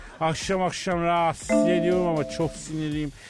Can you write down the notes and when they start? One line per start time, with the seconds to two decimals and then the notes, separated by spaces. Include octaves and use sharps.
1.49 A3 D4 C5 E5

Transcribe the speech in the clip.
Akşam akşam rahatsız ediyorum ama çok sinirliyim.